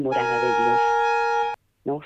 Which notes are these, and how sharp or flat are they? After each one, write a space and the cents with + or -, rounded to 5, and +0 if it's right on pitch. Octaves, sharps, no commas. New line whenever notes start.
A#4 +0 G#5 +5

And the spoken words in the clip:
morada de Dios, ¿no?